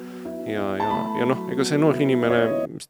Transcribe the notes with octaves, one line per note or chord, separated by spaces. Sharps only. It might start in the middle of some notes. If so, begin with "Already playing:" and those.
Already playing: F#3 B3
E4
E4
A5
A3 B5
F#3
B3
E4
E4 D#5
C#5
D#5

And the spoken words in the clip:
Ja, ja, ja noh, ega see noor inimene, mis